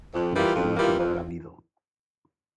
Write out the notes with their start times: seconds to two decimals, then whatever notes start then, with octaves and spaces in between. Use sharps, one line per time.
0.13 F2
0.35 E3 G3 A#3 F4
0.56 F2
0.77 E3 G3 A#3 F4
0.99 F2